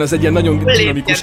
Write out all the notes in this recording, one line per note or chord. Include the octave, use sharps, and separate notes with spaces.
G1